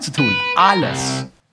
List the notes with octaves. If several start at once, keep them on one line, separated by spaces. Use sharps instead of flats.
B4
A#4
C2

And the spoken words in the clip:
zu tun? Alles.